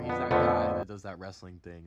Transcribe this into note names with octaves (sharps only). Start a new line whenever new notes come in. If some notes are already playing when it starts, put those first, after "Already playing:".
Already playing: F2 D3 F3
B3
F2 D3 F3 A3 B3